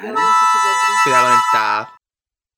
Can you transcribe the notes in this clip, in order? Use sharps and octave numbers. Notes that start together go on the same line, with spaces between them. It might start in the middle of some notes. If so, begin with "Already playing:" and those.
A5 B5 E6